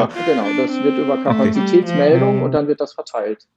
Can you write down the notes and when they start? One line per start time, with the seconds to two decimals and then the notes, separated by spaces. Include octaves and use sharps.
0.15 F4
0.43 D4
0.71 C4
1.28 A3
1.56 G3
1.85 F3
2.13 C3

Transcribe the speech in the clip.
Ja, genau, das wird über Kapazitätsmeldung okay. und dann wird das verteilt.